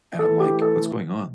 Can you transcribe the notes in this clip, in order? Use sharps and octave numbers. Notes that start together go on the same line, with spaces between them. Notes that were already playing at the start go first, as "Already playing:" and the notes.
A2 E3 A3 A4
G4
A4